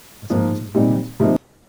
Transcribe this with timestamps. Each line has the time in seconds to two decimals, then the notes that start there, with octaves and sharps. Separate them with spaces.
0.30 G#2 F3 A#3
0.74 A#2 G3 C4 D#4
1.20 C3 F3 A#3 D#4